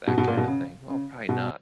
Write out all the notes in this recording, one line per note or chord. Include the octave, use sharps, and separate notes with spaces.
B2
B2
A#2
B2
C#3
C#3
B2